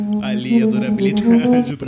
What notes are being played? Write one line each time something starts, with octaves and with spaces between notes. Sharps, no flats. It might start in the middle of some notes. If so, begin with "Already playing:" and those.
Already playing: G#3
A#3
A3
G#3
G#3
G3
G#3
A#3
B3